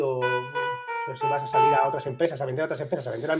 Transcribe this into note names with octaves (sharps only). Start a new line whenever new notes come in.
B4
B4
A#4
A4
A4